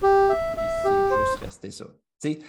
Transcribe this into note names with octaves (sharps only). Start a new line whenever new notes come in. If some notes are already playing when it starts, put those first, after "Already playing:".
G4
E5
E5
G4
C5